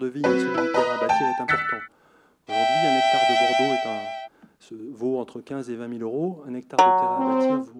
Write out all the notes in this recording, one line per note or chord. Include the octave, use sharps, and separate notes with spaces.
F#3 C4 B4
E4 B4
B4 D#5 A#5
G5 A5
E6 F#6 A6 B6 C#7
E5 G5
F#3
C4